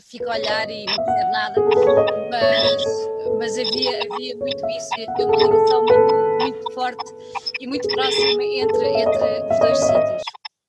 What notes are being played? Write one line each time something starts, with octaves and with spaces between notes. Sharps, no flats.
B4
C#5
D#5
E5
F#5
G#4
A4
B4
C#5
D#5
C#5
C#5
A4
B4
A4
G#4
C#5
E5
F#5
G#4
A4
G#4
A4
B4
A4
B4
G#4
A4
G#4
A4
B4
C#5
E5
D#5
C#5
D#5
E5
D#5
C#5
D#5
E5
D#5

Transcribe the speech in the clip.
fica a olhar e não percebe nada, mas, mas havia, havia muito isso e havia uma ligação muito, muito forte e muito próxima entre, entre os dois sítios.